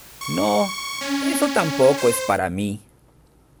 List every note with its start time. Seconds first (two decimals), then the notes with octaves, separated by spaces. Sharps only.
0.21 C#6
1.01 C#4
1.98 C5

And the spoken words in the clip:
No, eso tampoco es para mí.